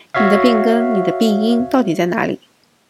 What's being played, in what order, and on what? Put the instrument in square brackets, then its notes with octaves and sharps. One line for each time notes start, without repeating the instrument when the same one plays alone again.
[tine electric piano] F#4 C#5 E5 F5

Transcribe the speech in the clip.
你的病根、你的病因到底在哪里？